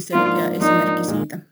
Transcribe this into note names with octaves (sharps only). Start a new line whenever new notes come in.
G#2 F3 A#3 D4 F4
G#2 F3 A#3 D4 D#4
A#2 G#3